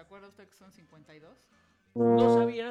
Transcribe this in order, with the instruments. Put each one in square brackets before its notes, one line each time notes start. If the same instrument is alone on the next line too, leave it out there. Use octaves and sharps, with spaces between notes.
[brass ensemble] A#2 A#3